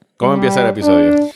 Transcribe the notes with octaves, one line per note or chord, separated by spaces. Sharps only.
G3
D4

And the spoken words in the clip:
¿Cómo empieza el episodio?